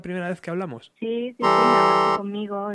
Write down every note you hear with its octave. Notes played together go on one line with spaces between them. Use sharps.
E3 G3 G4 A4 A#5 C6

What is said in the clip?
primera vez que hablamos? Sí, sí, sí, la hablaste conmigo